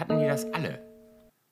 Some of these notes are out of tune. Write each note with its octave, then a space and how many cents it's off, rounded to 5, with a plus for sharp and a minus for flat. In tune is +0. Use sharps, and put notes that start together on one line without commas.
A#3 +0 A4 +0 D#5 +25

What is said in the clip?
hatten die das alle.